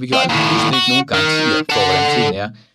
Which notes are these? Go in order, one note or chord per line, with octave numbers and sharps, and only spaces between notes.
C4
D#2 A2
F#4
D#3
A4 F#5